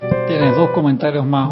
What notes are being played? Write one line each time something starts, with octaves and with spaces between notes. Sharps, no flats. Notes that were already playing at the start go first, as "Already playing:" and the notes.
Already playing: B2 G3 D5
C5
B4